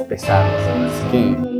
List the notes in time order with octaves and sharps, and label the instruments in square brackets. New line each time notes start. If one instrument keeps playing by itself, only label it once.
[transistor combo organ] D#2 C5 E5 [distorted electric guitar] C4 G#4 [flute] D5